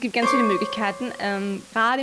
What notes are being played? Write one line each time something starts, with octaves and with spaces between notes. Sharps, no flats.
C5 C#5 D6